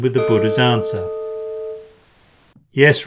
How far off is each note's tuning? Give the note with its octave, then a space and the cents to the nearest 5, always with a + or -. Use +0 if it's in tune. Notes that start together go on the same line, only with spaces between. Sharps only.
A4 +0 D#5 +0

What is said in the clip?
with the Buddha's answer. Yes,